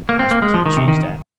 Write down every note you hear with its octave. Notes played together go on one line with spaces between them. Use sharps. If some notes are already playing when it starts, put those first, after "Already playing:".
A#3
C4
A#3
G#3
F3
D#3
C3
D#3